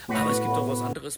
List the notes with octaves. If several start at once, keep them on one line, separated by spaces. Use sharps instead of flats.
A2 F#4 B4
B3
A2
A2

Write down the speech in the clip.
Aber es gibt auch was anderes.